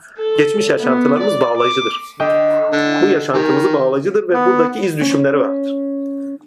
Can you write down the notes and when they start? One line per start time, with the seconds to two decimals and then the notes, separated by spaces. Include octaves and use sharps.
0.18 A4
0.81 B3
1.20 D5
1.59 D6
2.20 D3 D#5 G5 D6
2.72 D3
3.33 D#3 G4 G#4
4.33 B3
5.01 C#4